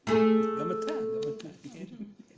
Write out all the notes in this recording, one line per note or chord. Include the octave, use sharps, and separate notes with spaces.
A3 G#4